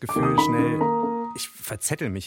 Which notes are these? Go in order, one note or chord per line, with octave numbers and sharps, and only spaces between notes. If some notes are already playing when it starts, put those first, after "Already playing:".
D6
D#2
D#6
D#3 B5
D#3
A#3 A#5
A#3